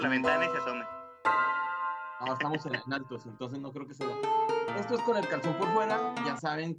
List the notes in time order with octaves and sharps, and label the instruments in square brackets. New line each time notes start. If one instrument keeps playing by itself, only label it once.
[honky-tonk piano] C3
B4 E5 C6 E6
[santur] C5 D#5 [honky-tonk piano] A5 F6 B6
[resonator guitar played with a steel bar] G#4
A4
A#4
A#2
A#5
C5
E4
A4
B3
A#3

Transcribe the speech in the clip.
la ventana y se asome. No, estamos en, en altos, entonces no creo que se vea. Esto es con el calzón por fuera. Ya saben